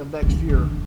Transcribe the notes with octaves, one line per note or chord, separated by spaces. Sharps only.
C#3
D3